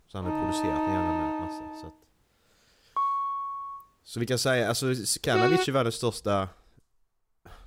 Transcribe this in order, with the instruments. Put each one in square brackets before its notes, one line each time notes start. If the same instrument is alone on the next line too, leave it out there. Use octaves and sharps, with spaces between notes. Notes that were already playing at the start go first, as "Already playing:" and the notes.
[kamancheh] D#4 A5
[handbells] C#6
[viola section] F#4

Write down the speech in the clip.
Så han har ju producerat en jävla ma- massa. Så att... Så vi kan säga, alltså kan Avicii vara den största...